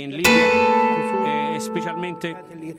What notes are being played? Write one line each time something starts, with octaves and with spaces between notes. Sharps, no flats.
A3 A#3 G#4 A4 B4